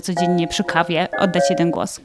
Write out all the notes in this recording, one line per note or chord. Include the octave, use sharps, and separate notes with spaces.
F4 C5 F5 G#5
F4 C5
D#4 G#4 C5 D#5 G5
C#5 F5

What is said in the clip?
codziennie przy kawie oddać jeden głos.